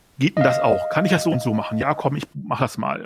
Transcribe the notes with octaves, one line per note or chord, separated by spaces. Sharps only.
D#5 F5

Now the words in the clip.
geht denn das auch? Kann ich das so und so machen? Ja, komm, ich mach das mal.